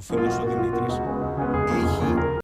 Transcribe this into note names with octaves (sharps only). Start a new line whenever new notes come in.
G#2 F3 A#3
F4
B1 F#4
B2 A#3 F#4
B1 F4
B2 A#3 F#4
C#2 F#4
C#3 G#3 B3
C#2
C#3 G#3 B3
F1 G#4
D#2 C#3 F3
F1
D#2 C#3 F3
A#4